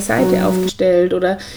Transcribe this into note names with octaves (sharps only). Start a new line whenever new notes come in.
F#3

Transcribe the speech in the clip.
Seite aufgestellt oder